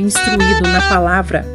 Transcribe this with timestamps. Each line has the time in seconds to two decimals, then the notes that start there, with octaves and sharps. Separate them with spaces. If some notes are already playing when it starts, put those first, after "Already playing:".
0.16 F#4
0.40 A4
0.64 F#4
0.80 G4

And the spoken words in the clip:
instruído na palavra,